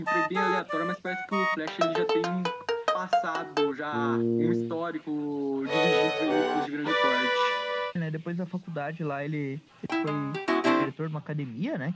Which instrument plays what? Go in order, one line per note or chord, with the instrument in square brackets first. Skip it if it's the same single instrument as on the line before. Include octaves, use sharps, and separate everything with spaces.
[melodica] D#5 A5
G#4 A4 G#5
D5
F#5
D#5 A#5 C#6
[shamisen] G3
E5
A4
A4
F4
B4
A#4
D#5
F5
F#4
A4
[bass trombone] A#2
[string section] A4 B4 C#5 D#5 F#5
B1 G4 F#5
[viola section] B4 D5 B5
[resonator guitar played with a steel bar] E4 G5
G#3
G4
G#3 B3 C#4 E4 F#4
F3 A3 C4 D4 E4 G4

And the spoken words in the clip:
emprego bem aleatória, mas parece que o Flash ele já tem um passado, já um histórico dirigindo veículos de grande porte. né, depois da faculdade lá, ele, ele foi diretor de uma academia, né?